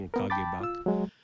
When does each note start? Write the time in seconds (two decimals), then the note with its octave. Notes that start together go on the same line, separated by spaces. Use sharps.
0.14 B3 A#4
0.30 G5 A5 B5 D6 A6
0.60 F4 E6
0.86 F#3 G#3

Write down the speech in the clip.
bol KGBak,